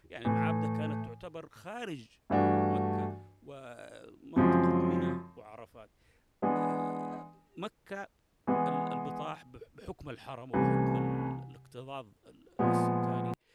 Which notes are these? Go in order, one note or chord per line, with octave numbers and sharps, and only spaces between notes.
A2 E3 A3
G2 E3 A3 D4 F#4
F#2 C#3 F3 G#3 C4
E3 G#3 B3 D4
E3 G#3 B3
C2 C3 E3 A3 C#4
A#2 F3 G#3 B3